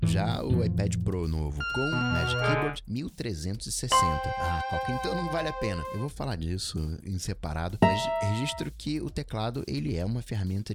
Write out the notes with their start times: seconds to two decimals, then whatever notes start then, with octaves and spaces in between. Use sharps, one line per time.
0.02 G#2 E3
0.50 F2 A2 E3 F3
1.60 F6
1.92 B2
2.40 D3 G#3
3.92 C5 G5 C6 F#7
7.82 E5 A#5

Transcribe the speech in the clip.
Já o iPad Pro novo com Magic Keyboard, 1.360. Ah, Coca, então não vale a pena. Eu vou falar disso em separado, mas registro que o teclado ele é uma ferramenta